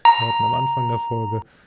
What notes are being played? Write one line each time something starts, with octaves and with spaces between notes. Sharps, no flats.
A#5